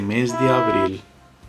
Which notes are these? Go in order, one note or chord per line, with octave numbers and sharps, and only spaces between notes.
E4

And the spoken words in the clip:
mes de abril,